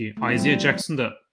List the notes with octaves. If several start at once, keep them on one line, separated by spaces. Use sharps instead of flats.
A3
E4
C4
F3
G3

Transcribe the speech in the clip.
iyi. Isaiah Jackson da